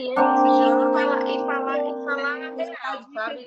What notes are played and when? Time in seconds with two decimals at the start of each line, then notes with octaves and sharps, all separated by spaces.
0.16 A#3 C4 D4